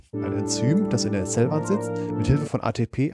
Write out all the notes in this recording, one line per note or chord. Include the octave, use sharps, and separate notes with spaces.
A2 G3 D4 A4
A2 G3 D4
A2 F3 A#3 D4 A#4
C5
A#4
A2 F3 A#3 D4 A4
A4